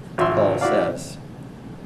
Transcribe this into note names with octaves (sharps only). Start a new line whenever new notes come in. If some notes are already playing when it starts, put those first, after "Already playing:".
G#1 F3 E5 C6
E4 F#4 D5 F5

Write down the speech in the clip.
Paul says.